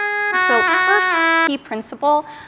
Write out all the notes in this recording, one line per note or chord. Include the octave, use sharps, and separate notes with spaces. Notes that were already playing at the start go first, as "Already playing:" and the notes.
Already playing: G#4
F#4
E4
F#4
E4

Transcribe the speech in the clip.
So, first key principle